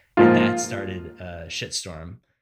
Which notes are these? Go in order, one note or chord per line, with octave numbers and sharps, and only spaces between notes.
G#2 F3 A#3 F4